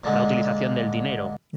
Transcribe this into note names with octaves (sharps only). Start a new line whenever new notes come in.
A#2 D3 G#3